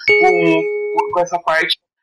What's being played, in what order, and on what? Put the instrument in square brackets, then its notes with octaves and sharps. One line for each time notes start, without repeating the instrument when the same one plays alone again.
[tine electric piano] G#4 C#7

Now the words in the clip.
com, com essa parte,